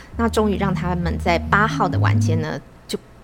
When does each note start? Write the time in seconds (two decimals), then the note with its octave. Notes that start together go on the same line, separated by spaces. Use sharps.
0.13 D#2
0.36 A#3
0.59 D#3
0.81 D#2
1.02 D#2
1.25 A#3
1.47 D#3
1.70 C#4
1.93 G#2
2.14 A#3